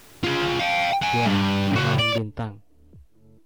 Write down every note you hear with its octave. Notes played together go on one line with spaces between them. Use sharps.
F4 G#4
F5 G5
F#5 G#5
G2
C#3 F#4
D5